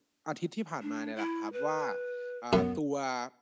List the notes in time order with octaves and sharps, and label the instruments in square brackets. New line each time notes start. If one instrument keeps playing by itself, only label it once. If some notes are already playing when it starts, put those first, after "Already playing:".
[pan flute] D4
E4
B4
[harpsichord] F#2 [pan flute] B3